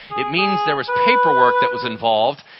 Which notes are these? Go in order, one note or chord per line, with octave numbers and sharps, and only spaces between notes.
G#4
G#4
B4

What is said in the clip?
It means there was paperwork that was involved